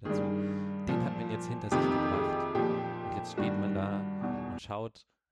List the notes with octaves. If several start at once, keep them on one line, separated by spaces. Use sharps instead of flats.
G2 D#3 G#4
A#2 F3
F2 C3 D#3 G4
G#4
A#2 F3 G4
G2 D#3 F#4
E2 B2